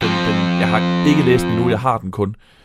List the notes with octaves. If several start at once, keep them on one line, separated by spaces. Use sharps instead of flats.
F2 F3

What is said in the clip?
Den, den, jeg har ikke læst den endnu, jeg har den kun.